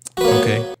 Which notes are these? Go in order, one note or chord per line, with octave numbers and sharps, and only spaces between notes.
A#3 B3 F#4 B4 C#5